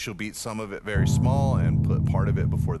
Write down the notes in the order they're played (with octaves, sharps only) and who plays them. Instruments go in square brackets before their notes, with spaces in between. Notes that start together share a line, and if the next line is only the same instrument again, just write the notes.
[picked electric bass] F1 D#2 G#2 B2